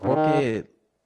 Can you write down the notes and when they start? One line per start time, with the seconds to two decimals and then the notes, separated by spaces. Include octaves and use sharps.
0.02 G2
0.08 A#2
0.14 D#3